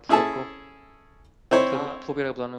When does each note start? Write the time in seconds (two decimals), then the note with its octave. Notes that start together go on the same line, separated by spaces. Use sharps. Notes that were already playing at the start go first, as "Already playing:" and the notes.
0.09 C#4 E4 G#4 A4 A5
1.51 C4 E4 C5 C#5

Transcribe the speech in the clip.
부업으로? 다 부업, 부업이라기보다는